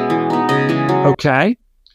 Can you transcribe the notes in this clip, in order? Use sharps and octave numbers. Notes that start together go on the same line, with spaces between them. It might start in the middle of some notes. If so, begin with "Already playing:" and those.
Already playing: B2 G#3 B3 C#4 E5
E3
B3 D#4
C#3 D#5
E3 G#3
F#3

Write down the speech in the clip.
Okay.